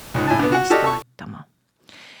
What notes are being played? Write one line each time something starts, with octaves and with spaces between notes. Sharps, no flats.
C#2 G#2
A2 G#5 A5
D3 B3
F#4 F#5
F#4 G4 A4 D5 D#5 F6
A4 C#6